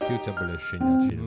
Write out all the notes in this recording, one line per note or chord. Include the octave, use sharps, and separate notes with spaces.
D#4 G4
F6
C4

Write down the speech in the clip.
Какие у тебя были ощущения от фильма?